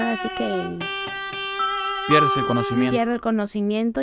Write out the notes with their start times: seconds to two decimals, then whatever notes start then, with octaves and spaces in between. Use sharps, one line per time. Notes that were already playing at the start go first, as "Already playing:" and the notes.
Already playing: F#4
0.81 G4
1.08 G4
1.33 G4
1.59 E6
1.85 E6
2.11 D6